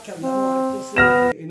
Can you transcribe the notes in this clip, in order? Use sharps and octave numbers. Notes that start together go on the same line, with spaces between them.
C4
B3 F6 A#6 E7